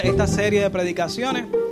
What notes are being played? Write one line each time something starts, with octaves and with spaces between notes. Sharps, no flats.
B2
E2
G#2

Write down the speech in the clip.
esta serie de predicaciones